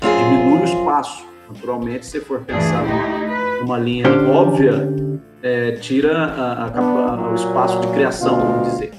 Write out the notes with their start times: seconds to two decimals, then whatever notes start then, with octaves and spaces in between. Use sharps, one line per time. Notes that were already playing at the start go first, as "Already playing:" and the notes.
0.02 F#2 C4 F4 G#4
2.49 D2 G2 E3 D4 G#4
2.84 A3 D#4 E4 G4
3.26 B4
4.05 D3 C#4 D4 G4 C5
6.74 B3 D4
7.14 A#2 F#3
8.19 D2 B2 F4